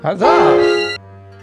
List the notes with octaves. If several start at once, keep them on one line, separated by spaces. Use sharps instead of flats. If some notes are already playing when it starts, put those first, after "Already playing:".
F4 G#4 C5 D5 D#5 G#5 A5
F6 B6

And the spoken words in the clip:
Huzzah!